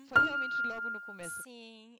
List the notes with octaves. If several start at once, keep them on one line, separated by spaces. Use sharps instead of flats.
F6